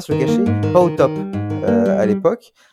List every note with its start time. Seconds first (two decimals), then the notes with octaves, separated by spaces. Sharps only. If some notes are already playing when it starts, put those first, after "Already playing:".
0.11 D#3
0.28 A#3
0.46 G#2
0.63 D#3
0.80 D#3
0.98 D#3
1.16 G3
1.33 G#2
1.50 D#3
1.67 A#3
1.86 G3
2.03 G3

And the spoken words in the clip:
se le cacher, pas au top à l'époque.